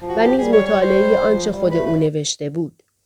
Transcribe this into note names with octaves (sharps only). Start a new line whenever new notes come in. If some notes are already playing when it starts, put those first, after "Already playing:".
Already playing: F3
F#4
G4
G3 G#4
C#5
C#5
C5
F3
G3
G#3
A3 B4
B4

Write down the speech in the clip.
و نیز مطالعه آنچه خود او نوشته بود.